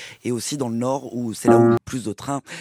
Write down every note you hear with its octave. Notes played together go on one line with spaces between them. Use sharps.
A#2